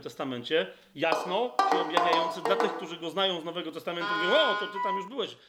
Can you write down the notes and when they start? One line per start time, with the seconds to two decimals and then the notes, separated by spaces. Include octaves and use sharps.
1.12 D#5
1.59 G4
1.72 D#3
1.97 F4
2.13 E4
2.45 A#3
2.60 E3
4.01 G#3
4.75 B5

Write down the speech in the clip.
Testamencie, jasno się objawiający. Dla tych, którzy go znają z Nowego Testamentu, mówią: O, to ty tam już byłeś